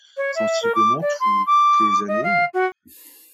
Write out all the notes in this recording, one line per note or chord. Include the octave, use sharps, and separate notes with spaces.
C#5
E5
A#4
D6
D5
C6
D6
D#5
F5
F#4